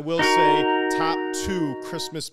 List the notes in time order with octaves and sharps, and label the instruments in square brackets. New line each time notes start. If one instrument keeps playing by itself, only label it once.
[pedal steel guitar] D#4 F#4 A#4